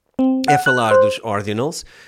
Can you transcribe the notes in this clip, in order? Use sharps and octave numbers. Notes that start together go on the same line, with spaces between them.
C4
F#5
F#6
C5